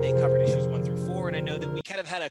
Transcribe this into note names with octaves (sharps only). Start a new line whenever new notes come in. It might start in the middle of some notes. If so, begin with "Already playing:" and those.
Already playing: F2 C3 A#3 G#4 A#4 C5
F3
D3
D3
C4
D3 A#4
D3 A#4